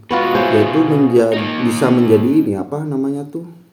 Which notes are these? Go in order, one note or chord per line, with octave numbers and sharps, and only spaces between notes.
B2 G#3 B3 F4 F#4 B4
G#2 B3 E4 G#4 C5 C#5
B2
A#3 D#4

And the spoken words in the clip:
Yaitu menjadi bisa menjadi ini apa namanya tuh